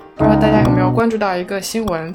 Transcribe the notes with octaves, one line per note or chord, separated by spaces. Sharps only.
C#2 D#4
D#4
B2
D4